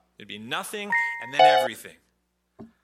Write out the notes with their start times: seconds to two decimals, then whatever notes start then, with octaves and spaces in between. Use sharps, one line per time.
0.90 A#5 A#6 C7
1.39 C5 E5 F#5 G#5